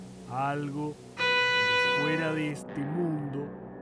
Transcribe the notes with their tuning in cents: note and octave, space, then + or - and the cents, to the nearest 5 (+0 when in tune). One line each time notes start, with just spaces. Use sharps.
B4 +5